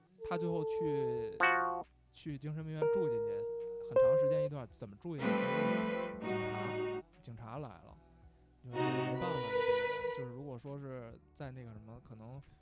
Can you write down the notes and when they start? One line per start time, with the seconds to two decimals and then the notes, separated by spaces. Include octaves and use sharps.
0.21 A4
1.40 F3 F#4
2.82 A#4
3.96 C5
5.19 F3 G3 A3 C4 B4
6.21 A2 G3 D#4 F#4
8.74 C3 D#4 F#4
9.16 A#4 B4